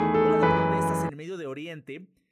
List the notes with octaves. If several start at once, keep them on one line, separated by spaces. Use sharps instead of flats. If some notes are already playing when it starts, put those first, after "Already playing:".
Already playing: E2 D#3 A3 E4 G#4
A4
F#2 E3 G#3 B4